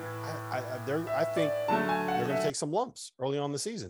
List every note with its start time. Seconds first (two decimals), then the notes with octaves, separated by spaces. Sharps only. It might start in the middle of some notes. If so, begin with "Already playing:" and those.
Already playing: A2 E3 B4
1.07 E5
1.37 D5
1.68 D3 F#3 A3 A5
1.89 G#5
2.08 F#5
2.30 E5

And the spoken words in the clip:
I I they're I think they're going to take some lumps early on the season.